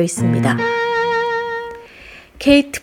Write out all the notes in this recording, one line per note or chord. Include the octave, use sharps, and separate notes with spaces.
A#2
A#4